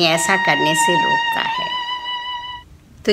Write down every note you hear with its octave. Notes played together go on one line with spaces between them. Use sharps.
A#5
B5
B5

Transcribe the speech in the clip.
ऐसा करने से रोकता है। तो